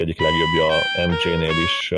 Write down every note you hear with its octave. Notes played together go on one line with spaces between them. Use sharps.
B5
G5
A#4
C#5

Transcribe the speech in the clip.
egyik legjobbja MJ-nél is,